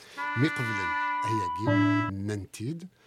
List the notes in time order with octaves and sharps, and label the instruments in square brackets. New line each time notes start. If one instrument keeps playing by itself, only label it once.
[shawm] D4 [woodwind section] B5
[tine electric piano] A2 [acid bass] D4 [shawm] E4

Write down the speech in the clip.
مي قبلن اياكين ننتيد